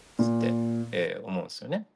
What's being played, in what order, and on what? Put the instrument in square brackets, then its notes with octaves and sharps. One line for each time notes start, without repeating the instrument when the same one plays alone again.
[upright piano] A#2